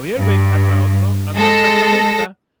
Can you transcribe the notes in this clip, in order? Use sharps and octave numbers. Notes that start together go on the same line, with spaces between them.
G2
G#3 A4 A#6